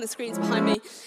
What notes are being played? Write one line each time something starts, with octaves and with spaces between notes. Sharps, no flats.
F3 G#3 C#4 E4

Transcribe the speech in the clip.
the screens behind me.